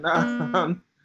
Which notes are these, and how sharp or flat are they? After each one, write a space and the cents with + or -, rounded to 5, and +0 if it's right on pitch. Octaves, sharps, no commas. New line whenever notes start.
B3 -45 D5 +0